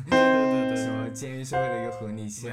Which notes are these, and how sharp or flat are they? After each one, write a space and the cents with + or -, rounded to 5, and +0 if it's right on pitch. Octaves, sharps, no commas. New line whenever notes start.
C4 +0 D#4 +25 C5 +0
C5 +0 F5 +45